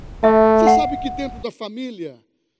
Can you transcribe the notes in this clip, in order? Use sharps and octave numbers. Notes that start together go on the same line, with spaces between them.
A3 E5
F#5